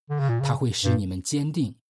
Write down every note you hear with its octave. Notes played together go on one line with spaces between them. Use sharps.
D3
C#3
A#2
C#3
G2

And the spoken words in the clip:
他会使你们坚定，